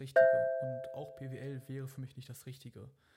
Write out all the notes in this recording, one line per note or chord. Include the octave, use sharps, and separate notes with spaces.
C5 E5 G6